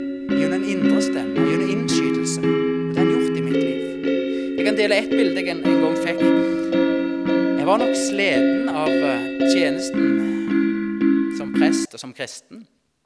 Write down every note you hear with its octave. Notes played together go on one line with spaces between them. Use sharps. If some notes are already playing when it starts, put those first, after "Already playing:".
Already playing: C#4 F#4 C#5
G#3 C#4 F#4 C#5
G#3 C#4 F#4 C#5
E3 C4 E4 G#4
E3 C4 E4 G#4
E3 C4 E4 G#4
E3 C4 E4 G#4
C#4 F#4 A4 C5
C#4 F#4 A4 C5
C#4 F#4 A4 C5
C#4 F#4 A4 C5
F#3 C#4 E4 C5 D#5
F#3 C#4 E4 C5 D#5
F#3 C#4 E4 C5 D#5
F#3 C#4 E4 C5 D#5
C#4 F#4 C5 E5
C#4 F#4 C5 E5
C#4 F#4 C5 E5
C#4 F#4 C5 E5
G#3 C#4 E4
G#3 C#4 E4
G#3 C#4 E4
G#3 C#4 E4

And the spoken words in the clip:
gjennom en indre stemme, gjennom innskytelse. Og det har han gjort i mitt liv. Jeg kan dele ett bilde jeg en, en gang fikk jeg var nok sliten av eh, tjenesten som prest og som kristen.